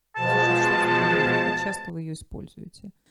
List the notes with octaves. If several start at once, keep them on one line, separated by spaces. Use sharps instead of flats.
B2 F3 G#3 A5